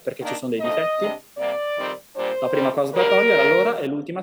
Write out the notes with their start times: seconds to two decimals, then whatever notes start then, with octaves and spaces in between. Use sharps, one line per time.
0.21 D#3 A#3 D4
0.59 F2 D3 A3 D#4 D#5
0.99 C3 G3 D4
1.38 C3 G3 A#3 D5
1.77 F2 D#3 G3 C4 D#4
2.16 A#2 G3 D4 C5
2.55 F2 D3 G3
2.94 D3 G3 A#3 A#4
3.33 F2 C3 F3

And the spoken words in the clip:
perché ci sono dei difetti, la prima cosa da togliere allora è l'ultima